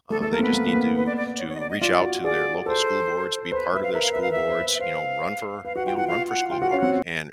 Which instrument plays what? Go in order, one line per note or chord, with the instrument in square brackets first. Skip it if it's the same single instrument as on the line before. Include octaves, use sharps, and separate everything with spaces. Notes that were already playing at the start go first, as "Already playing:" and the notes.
[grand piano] A3 [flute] A4
[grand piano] A3 [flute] A4
[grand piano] A#3 [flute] A#4
[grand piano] C4
[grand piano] B3 [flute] B4
[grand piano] A#3
A#3
B3
[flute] B4
D5
D5
C#5
C#5
D#5
D5
D#5
[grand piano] F4 [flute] D5
[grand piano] F#4
[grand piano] G#4 [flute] D5
[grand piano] A4 [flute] C5
[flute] B4 [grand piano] C5
[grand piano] B4 [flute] E5
[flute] F5
[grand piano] A#4 [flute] E5
[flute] F5
[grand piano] B4 [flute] E5
[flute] F5
E5
[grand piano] B4
C5
B4
[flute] E5
[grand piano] C5 [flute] F5
[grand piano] B4 [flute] F5
[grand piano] F#4 [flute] F#5
[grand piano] F4 [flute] G5
[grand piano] E4 [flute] F#5
[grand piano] F4 [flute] F5
[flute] F#5
[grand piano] F4 [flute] G5
[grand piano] F#4 [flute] F#5
[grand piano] C#4 [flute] F5
[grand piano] C4 [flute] F#5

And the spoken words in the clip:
Uh, they just need to to reach out to their local school boards be part of their school boards you know run for you know run for school board and